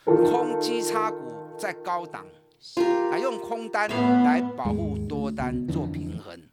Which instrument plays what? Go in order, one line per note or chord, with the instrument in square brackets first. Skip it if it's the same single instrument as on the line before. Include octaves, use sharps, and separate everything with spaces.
[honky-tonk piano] D#3 F4 A4 A#4
[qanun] F4 G4 A#4
[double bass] A2 B3 [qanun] E5 F5
[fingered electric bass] D#2 G#2 G#3
D2
C#2 B2
F2 D3 E3